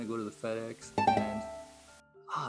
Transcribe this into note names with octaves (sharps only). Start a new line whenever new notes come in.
A5
G5
E5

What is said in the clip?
to go to the FedEx, and ah,